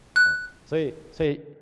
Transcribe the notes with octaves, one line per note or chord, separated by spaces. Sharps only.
F#6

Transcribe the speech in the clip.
啊，所以所以